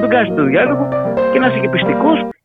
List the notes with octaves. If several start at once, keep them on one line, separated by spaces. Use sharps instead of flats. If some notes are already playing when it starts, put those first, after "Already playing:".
Already playing: A2 D#5
F#3 A#3
C3 D5
D5
G3 A#3
C5
C3
G3 A#3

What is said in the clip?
τον κάνεις το διάλογο και να είσαι και πιστικός,